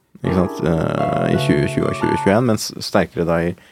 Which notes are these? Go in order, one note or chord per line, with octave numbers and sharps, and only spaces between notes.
C#4 D4 E4 G4 G#4 A#4
B4 E5 F5 C#6
C#3 A3 F#4 E5 F#6 B6
C#5 D6
A5 A#5 F6 F#6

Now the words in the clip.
ikke sant? i 2020 og 2021, mens sterkere da i,